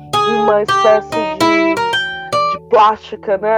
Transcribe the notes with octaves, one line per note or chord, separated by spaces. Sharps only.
G#4
G4
D#4
E4
A#4
G5
D5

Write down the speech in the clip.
uma espécie de, de plástica, né?